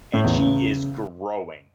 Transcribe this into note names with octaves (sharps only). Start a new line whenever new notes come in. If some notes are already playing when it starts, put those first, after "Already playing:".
A2
E2
C#3